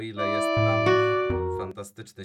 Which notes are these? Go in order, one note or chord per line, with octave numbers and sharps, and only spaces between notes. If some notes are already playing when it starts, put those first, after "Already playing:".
E4 D5
A2
F#4
F2 A#4